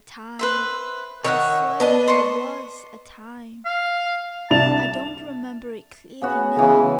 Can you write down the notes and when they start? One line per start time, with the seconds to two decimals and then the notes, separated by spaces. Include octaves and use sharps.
0.39 B4 C5 E5
1.24 D#3 C#5 E5 F#5
1.80 B3 D4 D#5
2.08 C5 C6 C#6
3.66 F5
4.51 C2 D4 A5 F7
6.22 C#3 B3 F#4
6.57 C#3 E3 G#3